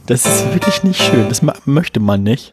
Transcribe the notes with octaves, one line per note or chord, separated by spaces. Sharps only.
A2 G3 A4 C5
A#4 D5
A2 G3 A4 C5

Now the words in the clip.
Das ist wirklich nicht schön. Das möchte man nicht.